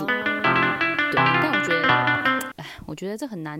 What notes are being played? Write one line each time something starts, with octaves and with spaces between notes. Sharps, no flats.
B3
D4
C3 F3 E4
E4
D4
E4
D4
C3 E3 E4
G4
F4
D4
D4
C4
B2 D4
D4
C4